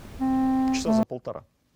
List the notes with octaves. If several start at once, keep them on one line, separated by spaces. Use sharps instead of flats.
C4
A3